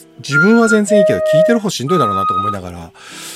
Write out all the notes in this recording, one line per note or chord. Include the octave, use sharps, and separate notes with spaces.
F6
D#5
D#6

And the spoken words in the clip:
自分は全然いいけど、聞いてる方しんどいだろうなと思いながら、